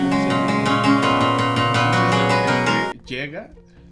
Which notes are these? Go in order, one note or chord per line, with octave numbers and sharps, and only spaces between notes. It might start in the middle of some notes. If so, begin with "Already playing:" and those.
Already playing: C#3 F#3
G#3
A#2
G#3
A#2 C#4
G#3 C#4
A#2 B3
A#2
A#2
A#2
A#2 B3
F#3 F#4
F#3 G#4
G#3 B4
B2 A#4
G#3 A#4